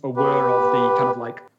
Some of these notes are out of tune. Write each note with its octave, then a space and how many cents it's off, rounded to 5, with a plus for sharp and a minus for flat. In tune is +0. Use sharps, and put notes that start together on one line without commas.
B3 -40 G4 +0 B4 +0